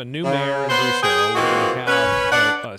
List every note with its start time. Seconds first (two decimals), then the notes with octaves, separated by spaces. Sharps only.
0.23 C#3
0.69 B3 B4 C5 C6
1.02 G#4 G5
1.34 E3 F3 G#3 A#3 C4 F#4
1.86 C#4 B4
2.31 D4 F#5